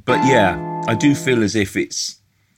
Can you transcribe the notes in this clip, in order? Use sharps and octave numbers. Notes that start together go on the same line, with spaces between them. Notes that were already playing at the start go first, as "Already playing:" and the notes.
E3 G#3 D4 F4 A5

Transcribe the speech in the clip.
But yeah, I do feel as if it's